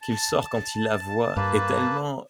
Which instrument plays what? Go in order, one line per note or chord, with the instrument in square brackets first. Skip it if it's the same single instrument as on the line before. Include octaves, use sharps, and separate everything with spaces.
[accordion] A5
[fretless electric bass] G2 [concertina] A#3 B4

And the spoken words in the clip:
qu'il sort quand il la voit est tellement